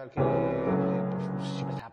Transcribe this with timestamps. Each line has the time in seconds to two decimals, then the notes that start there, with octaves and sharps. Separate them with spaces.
0.17 C2 C3 E3 G#3 C#4
0.66 C#2 C#3 F#3 A3